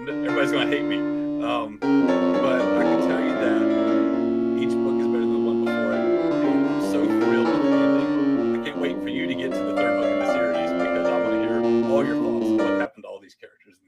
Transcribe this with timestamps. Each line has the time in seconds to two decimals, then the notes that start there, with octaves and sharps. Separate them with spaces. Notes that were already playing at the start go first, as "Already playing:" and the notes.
Already playing: A#4
0.09 D3
0.28 F4 A4
1.82 C#3 G4 A#4
2.02 F2
2.08 A4 C#5
2.20 F2
2.34 G2 A4 C#5
2.41 F2
2.59 G2 A#4 D5
2.78 E2
2.85 A4 C#5
2.98 F2
3.10 E4 G4
3.17 F2
3.28 F4
3.36 A2 C#4 E4
3.62 D4
3.70 E4
3.78 A#3 D4
3.87 C#4 E4
4.13 A#2
5.66 D4 F4
5.92 E4 G4
6.04 F3
6.17 E3
6.30 D3
6.44 C#3 G4 A#4
6.63 D3
6.82 G2
7.02 A2
7.10 A4
7.21 A#2 G4 A#4
7.44 E3 A4 C#5
7.52 D3
7.59 C#3
7.64 C#5
7.71 A#4 D5
7.98 D3
8.16 C#3
8.36 A#2
8.75 F2
8.93 G2
9.13 F2
9.33 F2
9.51 G2 C#5 E5
9.77 D5 F5
10.02 C#5 E5
10.21 G5
10.28 F2 D5 F5
10.47 E2
10.53 E5 G5
10.67 F2
10.79 D5 F5
10.86 F2
11.05 F2 A#4 D5
11.24 A2
11.44 A#2
11.63 A#2
11.82 A#2
12.02 D3
12.20 A#2
12.40 A2
12.58 G2 A#4 D5